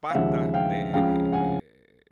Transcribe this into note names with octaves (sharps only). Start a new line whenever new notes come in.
F5
D#2 C#3 F3 G#3 E5 F#5
F5 G5
C#2 C#3 F3 F5 G5
F#5 G#5